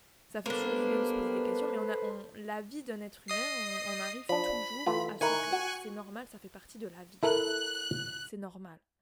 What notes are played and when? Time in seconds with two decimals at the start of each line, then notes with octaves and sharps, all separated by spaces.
0.46 G3 A#3 B3 D4 A4 B4 C5
3.28 D#5 D#6 C7
4.29 F3 D4 B5
4.86 E3 A3 F4
5.21 D#3 E4 A#4 G#5 C#6 F#6
5.53 F#4
7.23 E4 A4 A#4 F#6